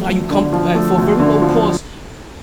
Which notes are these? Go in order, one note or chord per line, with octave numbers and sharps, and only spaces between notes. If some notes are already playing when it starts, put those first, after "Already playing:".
Already playing: F3 A3
D2
D3
F3
A3
D2
D3
F3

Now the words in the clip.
how you come th- uh, for a very low cost.